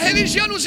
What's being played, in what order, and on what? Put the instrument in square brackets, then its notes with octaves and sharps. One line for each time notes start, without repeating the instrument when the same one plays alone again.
[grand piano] C3 D#3 G#3
[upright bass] A#3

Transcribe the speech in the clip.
religião nos